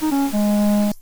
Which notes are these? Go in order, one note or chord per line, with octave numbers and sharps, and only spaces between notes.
D#4
C#4
G#3